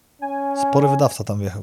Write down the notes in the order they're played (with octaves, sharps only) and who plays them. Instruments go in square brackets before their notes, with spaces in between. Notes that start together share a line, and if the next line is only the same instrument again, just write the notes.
[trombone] C#4 [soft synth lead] G#5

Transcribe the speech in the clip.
Spory wydawca tam wjechał.